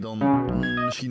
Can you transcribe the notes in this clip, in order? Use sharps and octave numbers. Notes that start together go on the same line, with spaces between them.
C#3
B2
B1
G#6
D#5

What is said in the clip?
dan mm, misschien